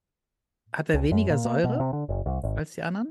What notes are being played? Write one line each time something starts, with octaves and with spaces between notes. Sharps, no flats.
C#2
F#2
A#2
A#3
B2
C3
D3
F#1
C2
G#1